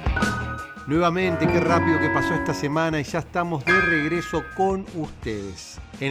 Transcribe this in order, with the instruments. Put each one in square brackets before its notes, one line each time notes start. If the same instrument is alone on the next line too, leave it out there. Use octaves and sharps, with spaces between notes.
[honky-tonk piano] D#6 F#6
[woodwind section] F#2 C3
[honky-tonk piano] F3 D7
[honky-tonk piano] F#2 [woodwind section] C#3 C4 E4
[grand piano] D#6 G6 G#6 C7 D7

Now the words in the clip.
Nuevamente, qué rápido que pasó esta semana y ya estamos de regreso con ustedes en